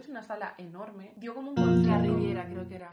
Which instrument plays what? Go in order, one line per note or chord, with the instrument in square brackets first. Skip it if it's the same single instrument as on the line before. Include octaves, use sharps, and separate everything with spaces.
[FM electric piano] F#2 B2 F3 F#3 A#3 F4